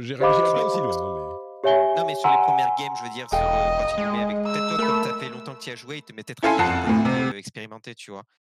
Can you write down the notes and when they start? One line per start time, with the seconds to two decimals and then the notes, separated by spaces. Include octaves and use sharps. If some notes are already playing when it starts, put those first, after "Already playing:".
0.21 G4 C5 D#5 F5 B5 D6
1.64 G4 C#5 E5 G#5 G7
2.24 F#5 G#5 A#5 C6 E6
3.32 E1 A4 D#5 F5 G5
3.98 G#3
4.47 E6
4.79 A3 A#4 B5
6.43 C#4 E4 A4 F5 G#5 C6
6.59 F2 F#5 A5 C7
6.87 D2 A2
7.05 C3 C4